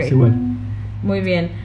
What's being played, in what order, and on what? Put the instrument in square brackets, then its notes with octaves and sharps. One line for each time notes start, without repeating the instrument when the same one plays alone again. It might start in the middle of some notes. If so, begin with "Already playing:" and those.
[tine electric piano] C4
F4
B3